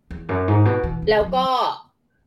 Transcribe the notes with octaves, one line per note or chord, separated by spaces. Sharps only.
E2
F#2
G#2
B2
E3
C#3
F#3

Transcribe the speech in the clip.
แล้วก็